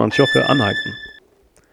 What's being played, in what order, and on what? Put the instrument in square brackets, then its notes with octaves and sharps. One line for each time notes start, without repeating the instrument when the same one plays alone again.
[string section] A6